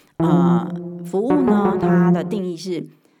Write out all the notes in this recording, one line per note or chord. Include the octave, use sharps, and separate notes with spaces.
E3
F3
F#3
G#3
F#3
F3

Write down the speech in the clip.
呃。服务呢，它的定义是